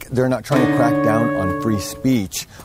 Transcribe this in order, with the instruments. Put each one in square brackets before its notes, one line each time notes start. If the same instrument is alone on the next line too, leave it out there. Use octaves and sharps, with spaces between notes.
[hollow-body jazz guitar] D3 D#4 [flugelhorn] C#5